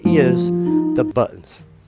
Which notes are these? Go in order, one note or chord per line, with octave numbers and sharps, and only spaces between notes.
F3
D#4